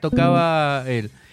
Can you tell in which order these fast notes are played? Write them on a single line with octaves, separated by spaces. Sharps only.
B3 C#3 C4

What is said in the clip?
tocaba él.